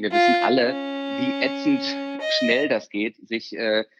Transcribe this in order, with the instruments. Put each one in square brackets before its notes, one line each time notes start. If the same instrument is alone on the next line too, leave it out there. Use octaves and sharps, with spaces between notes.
[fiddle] F4
C#4
D#5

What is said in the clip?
Wir wissen alle, wie ätzend schnell das geht, sich, äh,